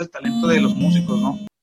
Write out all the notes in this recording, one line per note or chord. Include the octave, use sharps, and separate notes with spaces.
A#3
F#3
G#3
F3
G#3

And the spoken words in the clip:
el talento de los músicos, ¿no?